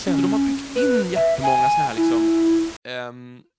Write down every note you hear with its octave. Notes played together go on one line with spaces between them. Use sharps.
C#4
B4
E5
G#5
E4